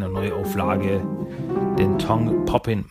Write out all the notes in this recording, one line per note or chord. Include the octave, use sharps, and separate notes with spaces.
A#4
A4
G#4
F#2 G3 G4
D#3 G#3 C4 C5
F#2 C4 C5
D#3 G#3
C#2
C3 E3
F#4
C#2 G3 G4
C3 E3 F#3 F#4
D#2 E3 E4
D#3 G#3
D#2 F3 F4